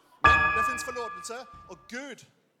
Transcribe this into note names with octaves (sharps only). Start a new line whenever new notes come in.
D6 G#6 D#7